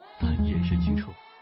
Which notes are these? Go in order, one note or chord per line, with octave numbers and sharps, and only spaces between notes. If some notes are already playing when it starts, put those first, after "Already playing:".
D#2 A#3
D#2 G#3
F1 F3
D#2 F3
G#3